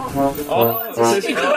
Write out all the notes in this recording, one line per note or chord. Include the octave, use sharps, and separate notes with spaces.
C#3
A#2
A#2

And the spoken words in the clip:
어, 제시가